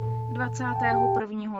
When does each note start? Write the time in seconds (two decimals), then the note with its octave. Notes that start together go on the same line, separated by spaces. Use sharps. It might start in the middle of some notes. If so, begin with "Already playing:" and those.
Already playing: A#2 A4 A5
0.68 A5
0.76 G5
0.84 F5
0.91 G4 G5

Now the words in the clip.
21.